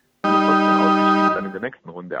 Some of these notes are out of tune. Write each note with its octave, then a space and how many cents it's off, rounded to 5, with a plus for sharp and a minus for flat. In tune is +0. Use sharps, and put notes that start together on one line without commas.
G3 +0 D#4 +0